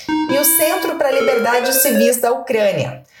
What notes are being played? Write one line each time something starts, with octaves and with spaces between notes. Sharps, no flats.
D#4
E4
A#4
A4
A#4
B4
C5
C5
D5
C#5